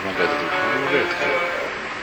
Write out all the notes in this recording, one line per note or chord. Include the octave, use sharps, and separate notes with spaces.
D3 F#3
D3 F#3
F3
F3